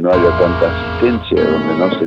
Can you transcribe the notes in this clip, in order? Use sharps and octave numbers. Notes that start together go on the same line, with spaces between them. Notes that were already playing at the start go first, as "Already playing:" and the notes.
E1 A1 F2 C#3 A#3 E5 C6
B1 F#2 A2 C#4